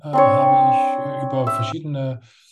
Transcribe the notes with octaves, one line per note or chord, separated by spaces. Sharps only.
C4 D4 C#5
E5